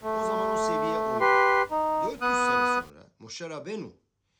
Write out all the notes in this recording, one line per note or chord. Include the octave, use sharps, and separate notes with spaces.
A3
G4 B4 C6
D#4
B3 D#6 F#6